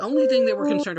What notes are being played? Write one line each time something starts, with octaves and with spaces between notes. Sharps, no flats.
C5
D4